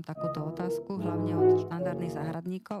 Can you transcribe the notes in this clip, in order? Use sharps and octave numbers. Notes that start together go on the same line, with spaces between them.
C#2 C#3 E3 B3 E4 D#5
A#4
G#2 E3 G#3 G#4
F#4
F#1 F#2 C#3 C#5